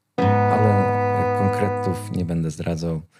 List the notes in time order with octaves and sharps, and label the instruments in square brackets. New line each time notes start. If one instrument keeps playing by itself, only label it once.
[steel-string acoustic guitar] E2 G#2 [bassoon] B3